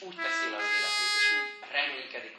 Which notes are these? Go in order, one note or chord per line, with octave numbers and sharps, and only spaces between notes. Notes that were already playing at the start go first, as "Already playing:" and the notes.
E4
G#4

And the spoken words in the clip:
úgy teszi az életét, és úgy reménykedik